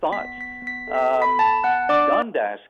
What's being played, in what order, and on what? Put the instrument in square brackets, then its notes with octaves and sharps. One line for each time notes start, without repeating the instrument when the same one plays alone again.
[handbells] B3 B6
B3 B6
B3
B6
A4
B6
A4
B5 B6
B3 A5 A6
B3 F#5 F#6
D4 D5 D6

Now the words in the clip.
thoughts. Um, Dundas